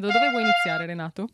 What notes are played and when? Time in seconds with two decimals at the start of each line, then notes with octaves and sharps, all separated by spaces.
0.10 F5
0.43 F5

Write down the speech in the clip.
Da dove vuoi iniziare Renato?